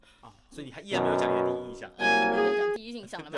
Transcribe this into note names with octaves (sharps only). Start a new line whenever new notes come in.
F#2 B2
C2 F#3 A#3 G#5
G#4